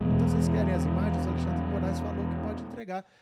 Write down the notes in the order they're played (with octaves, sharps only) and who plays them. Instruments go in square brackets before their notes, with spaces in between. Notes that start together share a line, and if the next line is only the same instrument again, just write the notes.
[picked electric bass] E2 B2 G#3